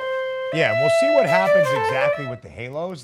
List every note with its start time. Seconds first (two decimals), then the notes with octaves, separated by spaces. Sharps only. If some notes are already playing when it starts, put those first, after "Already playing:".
Already playing: C5
0.52 E5
1.27 E5
1.45 D5
1.64 C5
1.76 A4
1.89 C5
2.01 D5
2.13 E5